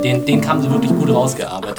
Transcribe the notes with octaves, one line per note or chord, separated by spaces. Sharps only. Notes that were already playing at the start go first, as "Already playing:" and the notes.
Already playing: D4
D4
A2
C3
A#3
F3
A3